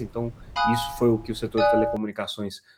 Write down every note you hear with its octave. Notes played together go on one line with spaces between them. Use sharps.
F5 G#5 B5 D#6 F#6
D5 G#5 D#6 F#6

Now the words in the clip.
então isso foi o que o setor de telecomunicações